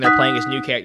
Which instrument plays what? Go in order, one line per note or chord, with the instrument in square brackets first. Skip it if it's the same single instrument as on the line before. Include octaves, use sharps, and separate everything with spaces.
[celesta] D#4 F#5 D#6 F#6 B6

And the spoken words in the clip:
They're playing as new character.